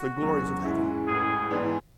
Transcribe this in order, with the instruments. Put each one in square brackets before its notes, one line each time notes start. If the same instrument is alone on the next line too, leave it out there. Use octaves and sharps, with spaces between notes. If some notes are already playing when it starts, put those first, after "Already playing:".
Already playing: [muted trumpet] F#4
[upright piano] E1 E2 C#3 F#3
G#2 E3 G#3 C#4 E4
[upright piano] A1 A2 G#3 [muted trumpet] G#4
[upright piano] G#2 E3 B3 D4 G#4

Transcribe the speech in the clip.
the glories of heaven.